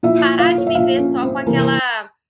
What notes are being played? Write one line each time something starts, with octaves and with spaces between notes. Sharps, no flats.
A#2 F3 E4 E5
F4 F5
C#5
E5
A#2 F3 F4 F5
C#4 C#5
C4 C5
C3 E3 A#3 A#4
A#4